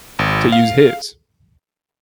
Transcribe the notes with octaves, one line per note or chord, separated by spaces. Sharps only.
G#1
F5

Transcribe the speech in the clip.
to use his?